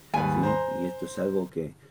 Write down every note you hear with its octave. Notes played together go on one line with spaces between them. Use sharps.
D#2 G#2 G3 B4 G#5
C5 A#5 C6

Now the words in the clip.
¿sí? y esto es algo que,